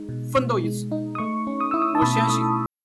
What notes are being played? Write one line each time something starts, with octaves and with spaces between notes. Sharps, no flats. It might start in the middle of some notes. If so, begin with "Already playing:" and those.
Already playing: G#3 D#4
B2
B2
G#3
D#4
D#6
A3 C#6
C#4
D#6
E4 E6
D#6
A5
B2 B5
A3 D#6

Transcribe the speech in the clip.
奋斗一次。我相信